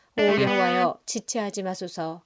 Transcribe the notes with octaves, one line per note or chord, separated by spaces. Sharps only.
D4
A3
C3
B3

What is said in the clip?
오 여호와여 지체하지 마소서.